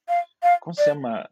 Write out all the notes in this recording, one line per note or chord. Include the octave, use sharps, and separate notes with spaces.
F5
F5
D5